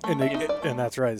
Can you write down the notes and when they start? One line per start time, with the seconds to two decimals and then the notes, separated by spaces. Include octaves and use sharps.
0.04 A3
0.21 E5
0.34 D#4
0.49 D5
0.62 A3